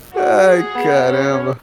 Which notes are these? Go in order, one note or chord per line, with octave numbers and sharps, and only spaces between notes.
F#4
G#4
B3
C#4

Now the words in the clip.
Ai, caramba.